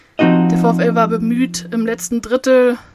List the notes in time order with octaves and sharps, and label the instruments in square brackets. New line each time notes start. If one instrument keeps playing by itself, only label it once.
[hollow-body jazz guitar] F3 C4 D#4 F#4 D#5